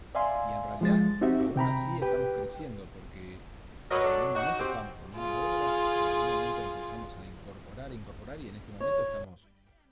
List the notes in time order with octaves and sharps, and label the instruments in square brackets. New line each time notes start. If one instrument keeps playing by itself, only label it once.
[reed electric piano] D5 E5 F5 G#5 C6
F3 G#3 A6
C4 D#4 F#4 G4 E5
C3 G5 A#5 B5
G4 B4 G5
[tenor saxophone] F#3 [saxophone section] A#4 B4 D#5
[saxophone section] D4 A4
[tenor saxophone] D#4 [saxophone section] F#4
[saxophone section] C4 G4
[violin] F4 G#4
[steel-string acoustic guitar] C#5